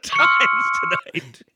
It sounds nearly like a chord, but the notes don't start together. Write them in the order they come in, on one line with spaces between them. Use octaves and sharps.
C#6 C#7 F6 E6 C6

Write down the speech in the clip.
times tonight.